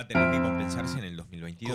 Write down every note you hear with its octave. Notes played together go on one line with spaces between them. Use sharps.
F2 C4 E5 F6 D7